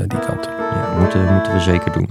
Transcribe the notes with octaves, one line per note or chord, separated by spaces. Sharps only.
B3
A#3 E4
E4
A#3 A4
D5
G#3
A3 E4
E4
A4
D5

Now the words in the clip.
die kant op. Ja, moeten, moeten we zeker doen.